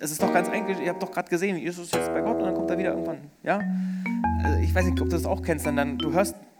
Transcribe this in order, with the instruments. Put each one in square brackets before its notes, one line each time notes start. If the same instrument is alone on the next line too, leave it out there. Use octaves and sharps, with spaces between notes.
[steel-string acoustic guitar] F#3 A#3 D#4 G4
E2
[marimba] F#3
A#3
E2
E2
C4
F#4
B3
E4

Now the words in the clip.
Es ist doch ganz eigentlich, ihr habt doch gerade gesehen, Jesus ist jetzt bei Gott und dann kommt er wieder irgendwann. Ja? Also ich weiß nicht, ob du das auch kennst, dann du hörst